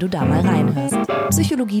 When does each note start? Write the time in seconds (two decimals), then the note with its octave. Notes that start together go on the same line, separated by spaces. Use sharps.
0.21 F#2 B2 A3 B3 C4
0.44 A#2 G3 A3 B3
0.77 C#4
0.91 G#3 A#3 E4 G4
1.09 G4 G#4 C#5 D5 E5 F5
1.29 C2 G2